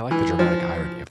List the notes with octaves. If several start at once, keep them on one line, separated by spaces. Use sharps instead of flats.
E3
F3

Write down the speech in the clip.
like the dramatic irony of